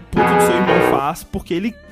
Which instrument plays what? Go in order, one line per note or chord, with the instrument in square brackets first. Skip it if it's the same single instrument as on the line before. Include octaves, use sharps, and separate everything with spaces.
[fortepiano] F2 [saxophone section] B2 [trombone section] G#4
[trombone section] B1 [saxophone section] A2 D#3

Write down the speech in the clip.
puto do seu irmão faz porque ele